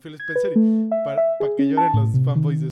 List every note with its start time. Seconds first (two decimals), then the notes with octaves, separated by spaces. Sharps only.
0.20 G#6
0.36 B4
0.56 A3
0.91 E5
1.18 E5
1.40 G#4
1.59 C#4
1.77 A5
1.94 A2
2.14 C3
2.35 D#3